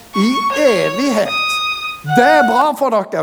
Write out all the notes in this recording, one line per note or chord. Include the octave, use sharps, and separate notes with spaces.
C#6
C#5
D#6
F#5